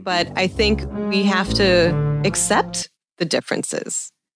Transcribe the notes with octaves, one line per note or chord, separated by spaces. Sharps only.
G1
C#2
G#3
A1
D3
F3